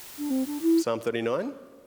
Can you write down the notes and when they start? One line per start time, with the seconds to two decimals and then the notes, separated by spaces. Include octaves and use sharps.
0.18 D4
0.30 C4
0.46 D4
0.62 E4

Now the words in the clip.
Psalm 39,